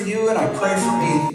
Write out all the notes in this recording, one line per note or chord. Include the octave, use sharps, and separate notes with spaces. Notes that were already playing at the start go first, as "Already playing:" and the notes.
G#3
A#4 G#5
A#3 G#5 A#5
D3 A4 D5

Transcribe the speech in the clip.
you and I pray for me